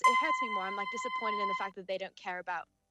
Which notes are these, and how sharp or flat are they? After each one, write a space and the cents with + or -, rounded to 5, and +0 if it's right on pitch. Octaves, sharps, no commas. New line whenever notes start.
C6 -30